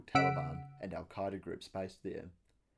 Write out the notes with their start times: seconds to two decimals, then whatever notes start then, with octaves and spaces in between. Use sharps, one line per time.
0.15 C#3 F#5 E6 B6 D7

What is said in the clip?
Taliban and Al Qaeda groups based there.